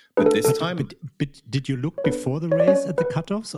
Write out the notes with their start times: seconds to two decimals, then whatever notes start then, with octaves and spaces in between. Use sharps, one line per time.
0.17 A3 D4 G#4 B4
0.26 A4
0.45 A4
1.98 C#5
2.04 B3 D4 A4 B4
2.52 C#5
2.60 D5
2.68 C#4 C#5
2.98 B4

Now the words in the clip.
But this but, time, but, but, did you look before the race at the cutoffs,